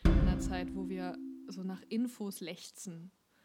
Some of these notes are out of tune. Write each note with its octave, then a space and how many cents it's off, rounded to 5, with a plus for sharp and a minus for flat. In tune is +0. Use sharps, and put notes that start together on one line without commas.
C4 +25 E4 +0